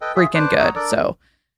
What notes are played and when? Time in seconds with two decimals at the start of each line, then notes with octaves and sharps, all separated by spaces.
0.01 A4 B4 D#5 G5
0.15 F4 G#4 E5
0.34 B4 C5 D5 A5
0.59 C#5 F#5 A#5 D#6 E6
0.75 D4 A4 A#4 D5